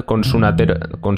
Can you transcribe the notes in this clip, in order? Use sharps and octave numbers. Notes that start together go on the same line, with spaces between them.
A2
C3
E2